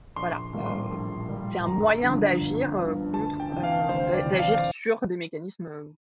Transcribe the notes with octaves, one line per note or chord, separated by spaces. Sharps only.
A#1 C6
A2 G3 A#3
C6
A#1
A2 G3 A#3
G1 A#5
G2 D3 F3
G1
G2 D3 F3
D2 A5
G5
C3 E3
F5
D2 C5
D5
C3 E3
F5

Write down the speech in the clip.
voilà. Euh, c'est un moyen d'agir euh, contre, euh, d'a- d'agir sur des mécanismes euh,